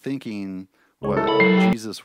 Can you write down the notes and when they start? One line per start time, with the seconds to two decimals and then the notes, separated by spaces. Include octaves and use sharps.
1.02 C#2 G#3 C#5
1.17 E4 A4 A#4
1.29 B5
1.40 F#3 C7
1.57 G4